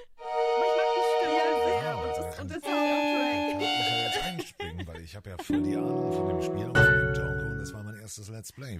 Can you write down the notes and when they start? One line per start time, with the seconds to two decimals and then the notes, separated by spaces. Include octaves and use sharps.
0.21 A#4 D#5 F#5
2.64 D4 G#5
3.60 F5 F#5
5.50 E3 F#3 D4
6.75 B1 C#3 C#4 F#4 A4 F#6